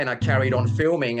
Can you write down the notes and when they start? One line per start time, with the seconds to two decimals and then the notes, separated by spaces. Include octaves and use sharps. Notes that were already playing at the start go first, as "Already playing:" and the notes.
0.21 G#2 B2
0.50 A#2
0.55 G#2 B2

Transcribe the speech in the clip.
and I carried on filming.